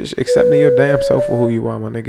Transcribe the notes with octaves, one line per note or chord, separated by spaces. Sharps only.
B4
C#5
D5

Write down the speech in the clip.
accepting your damn self for who you are, my nigga.